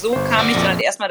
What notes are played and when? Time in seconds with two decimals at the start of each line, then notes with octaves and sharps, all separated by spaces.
0.13 G1 C5
0.39 F#4 D5
0.54 A#1 F2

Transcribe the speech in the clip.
so kam ich dann halt erstmal